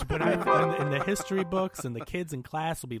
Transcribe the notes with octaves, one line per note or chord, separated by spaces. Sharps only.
F3 A3
G4 C5 B5 D6 D#6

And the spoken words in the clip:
When I when the, in the history books and the kids in class will be